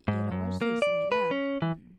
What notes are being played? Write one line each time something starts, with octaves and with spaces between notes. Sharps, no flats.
G#2
F#2
A#3
D5
B4
C#4
E3